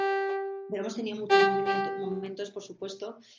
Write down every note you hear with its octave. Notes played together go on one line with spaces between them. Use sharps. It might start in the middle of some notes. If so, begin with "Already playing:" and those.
Already playing: G4
G4
G4